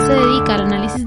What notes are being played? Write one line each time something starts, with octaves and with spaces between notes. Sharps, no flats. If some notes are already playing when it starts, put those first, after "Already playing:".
Already playing: D2 D3 A3 E6
D6
E6